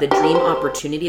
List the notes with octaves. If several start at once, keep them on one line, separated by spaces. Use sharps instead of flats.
G4
A#4
C5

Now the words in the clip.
the dream opportunity